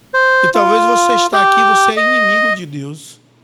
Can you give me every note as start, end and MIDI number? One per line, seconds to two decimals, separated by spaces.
0.14 0.49 72
0.55 1.26 65
1.33 1.89 67
1.97 2.53 75